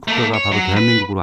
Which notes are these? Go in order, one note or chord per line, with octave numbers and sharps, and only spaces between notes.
A3 A#3
C#5
F#3
B4